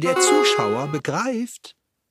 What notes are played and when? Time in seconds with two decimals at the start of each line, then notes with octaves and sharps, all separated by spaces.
0.05 C4
0.16 F#4
0.27 G#4